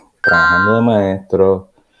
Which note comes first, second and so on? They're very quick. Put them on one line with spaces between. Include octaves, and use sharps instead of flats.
G6 F6 C6